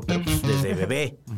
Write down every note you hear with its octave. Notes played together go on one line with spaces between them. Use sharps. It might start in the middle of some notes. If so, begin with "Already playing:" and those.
F3
D#3
C#3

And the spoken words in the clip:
pero pues desde bebé.